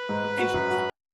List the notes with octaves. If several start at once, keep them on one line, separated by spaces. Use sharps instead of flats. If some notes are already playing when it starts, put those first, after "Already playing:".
Already playing: B4
G#2
G#2
F#4
F#2
F#4